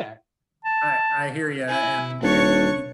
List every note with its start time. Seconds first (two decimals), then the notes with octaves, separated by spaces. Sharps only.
0.65 A5
1.68 E4 G#5
2.22 D#1 D4 C#5 C#6